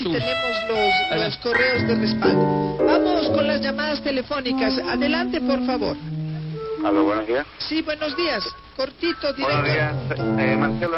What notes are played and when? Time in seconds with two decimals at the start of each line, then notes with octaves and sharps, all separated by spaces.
0.20 E5
0.75 F#5
1.52 G6 A#6 C7
1.75 F1 A2
2.24 D3 G3 F#4 A#4 A5
2.79 D#4 F#4 G#4 A4 C5 D5
3.25 A2 C#5
4.46 C4
4.77 F4
4.92 B3
5.36 B3
5.69 D4
6.00 D#3
6.53 A4
6.77 D#4
8.09 C#6 F#6
9.04 E6 G6
9.48 F#1 C3 F5
10.19 A2 F5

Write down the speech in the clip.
y tenemos los, los correos de respaldo. Vamos con las llamadas telefónicas. Adelante, por favor. Aló, buenos días. Sí, buenos días. Cortito, directo buenos días. punto. Eh, Marcelo